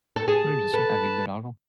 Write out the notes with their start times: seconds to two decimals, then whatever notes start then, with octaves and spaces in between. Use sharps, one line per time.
0.16 A4
0.27 G#4 A5
0.73 A4 B4